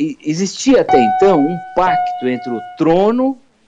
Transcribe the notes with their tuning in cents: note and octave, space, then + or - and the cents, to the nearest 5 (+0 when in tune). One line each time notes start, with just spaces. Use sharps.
F#5 +15
F#5 -45